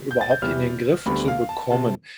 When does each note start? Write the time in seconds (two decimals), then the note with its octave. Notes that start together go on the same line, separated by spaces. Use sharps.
0.11 G6
0.21 A6
0.31 G6
0.42 E2 C3 E3 G3 B3 F6
1.06 D2 D3 G3 B3 B5
1.28 F5
1.49 A5
1.70 C3 A5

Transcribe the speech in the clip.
überhaupt in den Griff zu bekommen.